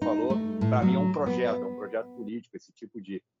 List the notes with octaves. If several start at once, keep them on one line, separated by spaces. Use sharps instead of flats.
D#4
A3
A2
F#3
B3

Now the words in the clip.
falou, para mim é um projeto, é um projeto político, esse tipo de,